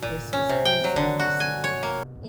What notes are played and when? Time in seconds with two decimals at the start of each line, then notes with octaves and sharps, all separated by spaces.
0.02 A#2
0.33 C#4
0.49 C3
0.65 G5
0.84 F#3
0.96 D3
1.20 F#4
1.40 G#5
1.64 C#5
1.83 A#3